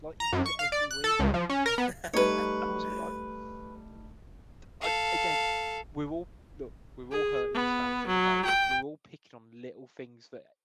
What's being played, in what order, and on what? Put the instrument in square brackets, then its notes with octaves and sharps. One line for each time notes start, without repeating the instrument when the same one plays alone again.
[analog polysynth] A#5
F#2
C#6
F5
D5
F#6
A4
C#2
F3
C#4
A#4
B3
[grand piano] G3 A3 D#4 [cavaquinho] B4 C#5
[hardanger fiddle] A4 F5
[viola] G#4
B3
F#3
G5